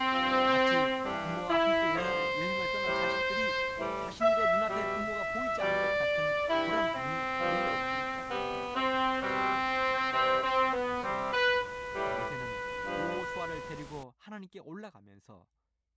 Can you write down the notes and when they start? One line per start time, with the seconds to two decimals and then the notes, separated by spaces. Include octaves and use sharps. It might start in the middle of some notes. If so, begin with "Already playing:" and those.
Already playing: C4
0.13 G2 F3
1.03 G2 E3 G3 D4
1.50 E4
1.94 G2 D3 F3 C5
2.85 A2 G3
3.77 A2 E3 G3
4.21 E5
4.67 B2 G3 E5
5.57 B2 G3 D5
6.48 G2 E3 G3 E4
6.94 C4
7.40 G2 F3
8.30 C3 G3 B3
8.75 C4
9.21 B2 G3 C4
10.11 C3 E3 G3 C4
10.42 C4
10.73 B3
11.03 C3 G3 C4
11.33 B4
11.64 B4
11.94 A2 G3
12.84 G2 F3